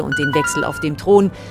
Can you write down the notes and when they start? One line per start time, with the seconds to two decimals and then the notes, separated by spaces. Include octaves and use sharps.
0.12 F#6
0.23 F#6
0.33 B5
0.44 F6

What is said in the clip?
und den Wechsel auf dem Thron